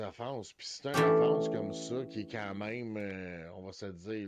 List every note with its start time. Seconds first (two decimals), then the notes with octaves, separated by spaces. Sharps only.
0.94 E3 A3 C#4 G4